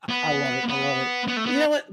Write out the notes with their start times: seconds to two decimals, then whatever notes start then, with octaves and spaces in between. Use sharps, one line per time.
0.09 B3
0.69 B3
1.28 B3
1.37 A3
1.46 B3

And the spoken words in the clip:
I love it. I love it. You know what?